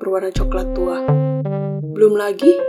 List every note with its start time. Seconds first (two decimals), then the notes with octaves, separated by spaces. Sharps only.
0.36 D1 C4
1.08 D3
1.45 G3
1.83 D#3